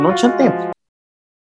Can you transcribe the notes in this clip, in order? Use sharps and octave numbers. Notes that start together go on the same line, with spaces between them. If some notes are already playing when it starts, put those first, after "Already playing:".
Already playing: F#4
F4
G#3
F3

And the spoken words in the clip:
não tinha tempo.